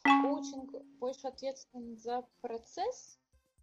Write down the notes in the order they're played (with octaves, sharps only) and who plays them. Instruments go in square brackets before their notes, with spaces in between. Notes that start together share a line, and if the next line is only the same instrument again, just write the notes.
[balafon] C#4 G#5 C#6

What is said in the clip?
Коучинг больше ответственен за процесс,